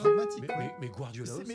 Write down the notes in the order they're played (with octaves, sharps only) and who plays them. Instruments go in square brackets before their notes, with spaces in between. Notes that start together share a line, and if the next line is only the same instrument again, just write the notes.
[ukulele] G#4 G#5
B4 F#5